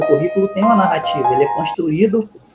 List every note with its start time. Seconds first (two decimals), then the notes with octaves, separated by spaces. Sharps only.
0.01 D#5
0.62 C6
0.83 G5
1.03 F5
1.24 G#5
1.45 A#5